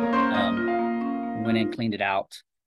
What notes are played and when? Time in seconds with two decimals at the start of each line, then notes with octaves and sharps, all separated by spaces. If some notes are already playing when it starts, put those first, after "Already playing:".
Already playing: A#3 A#4 C#5 D#5 F5
0.13 C#4 C5
0.34 A#3 D#5
0.57 F4
0.68 F5
0.79 A#3
1.01 C#4
1.23 A#3
1.45 F4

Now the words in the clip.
Um, went in, cleaned it out,